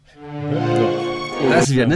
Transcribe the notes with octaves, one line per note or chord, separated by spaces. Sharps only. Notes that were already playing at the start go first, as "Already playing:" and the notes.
D3
A#2 G#3 F4 C5 F#5
C#6
A#3 B3 D#4 F4 G4 G#4